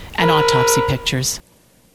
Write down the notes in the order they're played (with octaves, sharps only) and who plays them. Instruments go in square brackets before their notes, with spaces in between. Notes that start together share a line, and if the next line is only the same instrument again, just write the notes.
[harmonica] A#4 B5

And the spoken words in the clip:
and autopsy pictures.